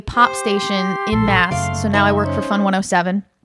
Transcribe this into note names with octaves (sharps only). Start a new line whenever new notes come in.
G4 C5
C6
A#1 A2 A4
F#2 C#3 A3 D5 F5
D#4 E5 C#6
C#4 C5